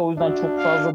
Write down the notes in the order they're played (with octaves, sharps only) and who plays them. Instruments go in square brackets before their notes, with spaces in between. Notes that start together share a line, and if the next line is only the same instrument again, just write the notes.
[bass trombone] D4 [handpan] F#4 E5
[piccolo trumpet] F5